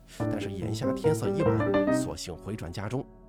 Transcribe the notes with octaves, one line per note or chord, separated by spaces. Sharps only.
A2 D4 D5
G3
A2
G3 C4 C5
A2 A#4
G3
C5
A2 A#4
D4 D5
G3
D4 D5
C3 D#4 D#5